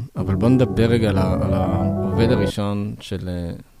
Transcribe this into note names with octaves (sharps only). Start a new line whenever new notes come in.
G1 F#2 D3 F#4
E4
G4
F#4
F#1 F#2 D3 G4
A4
B4
E1 D2 C#3 A4
C#5
D5
F#5
G1 G2 E3 E5
E5
F#4
F#1 F#2 C#3 E3 A4
C#5
B4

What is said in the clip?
אבל בואו נדבר רגע על, על העובד הראשון של, אה,